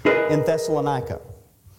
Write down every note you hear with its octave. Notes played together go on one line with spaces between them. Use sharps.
G#4 A#4 B4 D#5